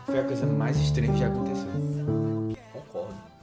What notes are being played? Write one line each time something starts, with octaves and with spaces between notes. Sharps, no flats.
C#4
D3
D2
G3
C#4
D3
A2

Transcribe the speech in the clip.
Foi a coisa mais estranha que já aconteceu. Concordo.